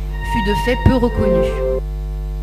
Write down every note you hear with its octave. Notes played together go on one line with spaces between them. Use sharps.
A#5
A3 G4 C5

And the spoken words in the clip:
fut de fait peu reconnu.